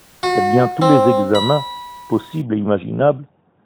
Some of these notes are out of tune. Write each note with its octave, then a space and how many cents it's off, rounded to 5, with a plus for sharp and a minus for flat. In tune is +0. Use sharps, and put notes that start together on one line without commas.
F#4 -35
C4 +10
B5 -20